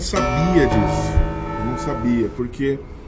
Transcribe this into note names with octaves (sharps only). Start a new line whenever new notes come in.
E2 F#4 D5 A#5 C#6 E6
G#1
A4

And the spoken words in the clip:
sabia disso. Eu não sabia, porque